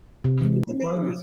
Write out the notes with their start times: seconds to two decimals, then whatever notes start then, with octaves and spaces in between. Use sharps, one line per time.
0.24 C3
0.41 E3 G#3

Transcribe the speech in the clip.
Eu, também,